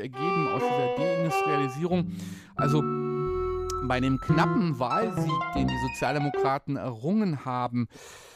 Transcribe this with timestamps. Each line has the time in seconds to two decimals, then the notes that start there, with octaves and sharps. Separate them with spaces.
0.15 G4
0.59 B3
0.99 C#5
1.30 G4
1.92 G2 F3
2.59 D3 A#3 B3 F#4 E6
3.26 E1
4.29 E3 F4
4.90 E6
5.02 F#3
5.17 E3
5.29 C6
5.41 F5
5.56 C2
5.68 A#5
5.87 D#7
6.06 F#5
6.21 F#5
6.34 G4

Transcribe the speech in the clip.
ergeben aus dieser Deindustrialisierung. Also bei dem knappen Wahlsieg, den die Sozialdemokraten errungen haben,